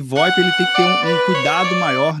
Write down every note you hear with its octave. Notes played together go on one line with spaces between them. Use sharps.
F#5
D5
B4
C#5
D5